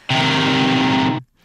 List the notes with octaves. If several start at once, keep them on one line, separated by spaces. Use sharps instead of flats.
C3 D#3